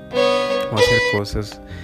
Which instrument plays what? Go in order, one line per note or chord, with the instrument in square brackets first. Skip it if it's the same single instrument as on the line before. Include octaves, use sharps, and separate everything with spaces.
[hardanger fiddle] B3 C#5
B4